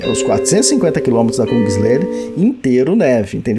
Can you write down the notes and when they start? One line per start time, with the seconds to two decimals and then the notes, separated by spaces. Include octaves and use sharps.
0.01 C4 G4 G#4 C5 C#5
1.46 A#3 D4 A4 B4